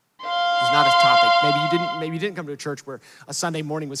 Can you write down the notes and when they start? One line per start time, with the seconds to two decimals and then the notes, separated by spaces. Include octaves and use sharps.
0.24 F5 C6